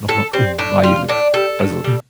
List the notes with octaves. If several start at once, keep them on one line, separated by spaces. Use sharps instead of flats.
A2 A4
G3 C4
A2 D4
G3 F4
A2 D4
G3 A4
A2
G3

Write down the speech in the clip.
nochmal um Meilen. Also hm.